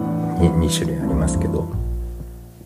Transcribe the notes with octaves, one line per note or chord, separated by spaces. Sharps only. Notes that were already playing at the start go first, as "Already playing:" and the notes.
Already playing: A2 E3 B3 D4 F#5
G2 E3 B3 E4 B4
G2 E3 A3 C4 E4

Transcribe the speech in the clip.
2, 2種類ありますけど